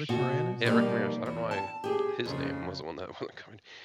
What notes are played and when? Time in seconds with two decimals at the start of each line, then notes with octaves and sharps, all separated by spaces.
0.09 B2 F#4
0.64 B2 D3 D#3 F3 G3 A#3
1.26 E2
1.51 A5
1.84 G4 G#4
2.26 F2 C#3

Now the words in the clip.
Rick Moranis. Yeah, Rick Moranis. I don't know why his name was the one that wasn't coming,